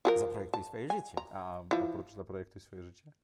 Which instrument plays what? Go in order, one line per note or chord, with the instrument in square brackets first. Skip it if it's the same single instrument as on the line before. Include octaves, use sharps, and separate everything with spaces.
[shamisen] F3 G#4 A#4
A5
G#5
A#5
E3 F3